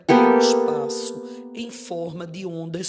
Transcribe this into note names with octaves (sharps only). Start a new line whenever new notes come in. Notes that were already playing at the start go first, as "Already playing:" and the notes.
A#3 B3 G4 A4